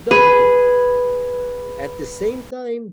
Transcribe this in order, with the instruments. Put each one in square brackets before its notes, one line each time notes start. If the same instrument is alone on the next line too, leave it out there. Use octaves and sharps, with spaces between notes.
[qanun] G#4 [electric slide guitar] B4